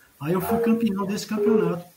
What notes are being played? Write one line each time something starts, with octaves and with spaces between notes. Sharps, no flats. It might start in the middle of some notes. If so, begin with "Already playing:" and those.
A#4
G#4
A4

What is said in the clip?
Aí eu fui ah, campeão desse campeonato.